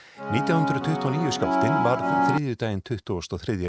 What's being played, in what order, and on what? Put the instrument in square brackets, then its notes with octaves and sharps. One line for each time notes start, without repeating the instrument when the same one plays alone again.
[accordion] C#3 G#3 C#4
C#3 F#3 B3 F#4
F#3 C#4 E4
A#2 F#3 C#4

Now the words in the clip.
1929 skjáltin varð þriðjudaginn 23.